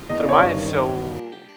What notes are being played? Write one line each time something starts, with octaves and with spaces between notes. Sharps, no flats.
E2 D#5
D5
C#3 C#5
G2
D#3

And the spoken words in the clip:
тримається у